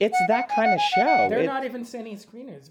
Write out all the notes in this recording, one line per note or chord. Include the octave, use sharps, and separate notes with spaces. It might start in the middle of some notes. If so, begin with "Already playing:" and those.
F#5
F#5
G#5
F#5
G#5
F#5
F#5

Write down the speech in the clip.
It's that kind of show. They're It- not even sending screeners.